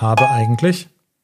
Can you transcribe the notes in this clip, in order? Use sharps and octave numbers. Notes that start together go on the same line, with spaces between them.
G#5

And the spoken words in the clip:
habe eigentlich?